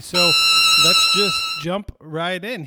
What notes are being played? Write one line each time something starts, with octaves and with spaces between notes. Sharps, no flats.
E6 F6